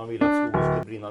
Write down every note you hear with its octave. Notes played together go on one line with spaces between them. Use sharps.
D4
D1